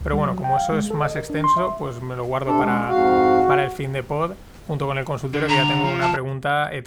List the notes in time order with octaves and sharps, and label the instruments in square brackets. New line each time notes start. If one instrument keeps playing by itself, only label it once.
[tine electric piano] C#2
G3
F#3
G5
F5
G#3
A4
D#5
A#4
D4
C6
E5
[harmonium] C3 A4 [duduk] D4
[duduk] G#3 [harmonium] C#4
[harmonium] F2 G#2 F5 [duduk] F#4
[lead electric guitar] D3
[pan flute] A#5
[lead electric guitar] F3
[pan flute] A5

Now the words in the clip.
Pero bueno, como eso es más extenso, pues me lo guardo para, para el fin de pod, junto con el consultorio que ya tengo una pregunta